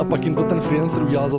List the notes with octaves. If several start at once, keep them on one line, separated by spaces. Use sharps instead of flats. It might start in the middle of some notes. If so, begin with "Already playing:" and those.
Already playing: F#3
C3
A3
E3
B2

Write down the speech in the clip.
a pak jim to ten freelancer udělá za